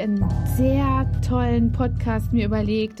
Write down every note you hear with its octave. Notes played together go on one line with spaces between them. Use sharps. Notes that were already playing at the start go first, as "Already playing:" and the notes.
A1 F#2 B2 E3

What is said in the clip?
einen sehr tollen Podcast mir überlegt,